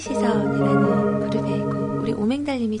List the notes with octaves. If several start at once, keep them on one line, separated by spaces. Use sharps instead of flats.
G#3 A#4 D#5
C#3
F5
D#5
G#3 C#5 F5
G#3 A#4 D#5
C#3
G#3
C#3
C#3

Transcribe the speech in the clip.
시선이라는 그룹의 곡, 우리 오맹달님이